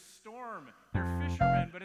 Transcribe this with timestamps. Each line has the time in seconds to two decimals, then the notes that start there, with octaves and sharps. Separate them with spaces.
0.95 F2
1.41 F1 F5